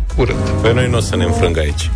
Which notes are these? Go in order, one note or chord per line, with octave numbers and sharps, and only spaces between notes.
C#2 F#2 C3 D#3
E2 G2
D2 D3 A#3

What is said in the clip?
curând. Pe noi nu o să ne înfrângă aici.